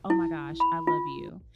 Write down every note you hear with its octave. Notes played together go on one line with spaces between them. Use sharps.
E4
B5
F4